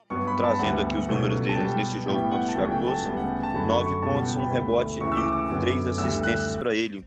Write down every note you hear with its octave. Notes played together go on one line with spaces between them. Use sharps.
G2 F#3 B3 C#6
B5
A5
D2 D3 G3 B3 F#5
C#2 B2 F#3 A3
A5
B2 G3 B3 G5
A2 G3 B3 G5
F#5
A5
C#2 C#3 F#3 A3 G5
G5
A5
D2 C#3 G3 B3
F#5
G5
A5
F#2 D3 F#3 A3 B5
C#6
C#6
C#2 B2 G3 B3 A5
F#5
G5
B5
D2 D3 A3
D2 C#3 E3 C#6
E6
D6
D6
F#2 D3 F#3 B3
D2 D3 G3 E6
F#6